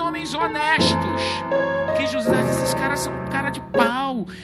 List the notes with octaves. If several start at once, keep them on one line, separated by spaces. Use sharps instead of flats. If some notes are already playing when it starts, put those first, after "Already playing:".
Already playing: E2 D#3 F#3
A4
F#2 E3 A3 C4
C#5
D#5
E2 C3 F#3 A3 C4
C#3 G#3 C4 C#5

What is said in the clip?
homens honestos, porque disse: esses caras são cara de pau,